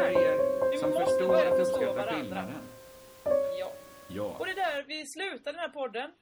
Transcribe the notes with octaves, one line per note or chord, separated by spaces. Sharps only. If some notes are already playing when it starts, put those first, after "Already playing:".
Already playing: C5 C#5
C5
C#5
C5
C5
C5
C5
C5
C5
D5
C#5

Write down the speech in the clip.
för er som förstår att uppskatta varandra. skillnaden. Ja. Ja. Och det är där vi slutar den här podden.